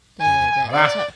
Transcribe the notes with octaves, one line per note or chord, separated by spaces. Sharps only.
G#5
D5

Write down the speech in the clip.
对对对。好啦，